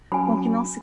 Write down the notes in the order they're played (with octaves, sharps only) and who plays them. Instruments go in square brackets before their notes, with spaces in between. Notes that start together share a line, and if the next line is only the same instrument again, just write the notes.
[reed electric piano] F#3 C#4 [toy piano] G#5 B5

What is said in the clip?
com que não se